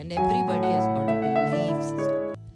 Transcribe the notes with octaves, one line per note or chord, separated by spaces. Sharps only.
F#3 G#5
A2
F#5
E4
A3 E5
F#5
D3 E5
D5
E4
G#3 C#5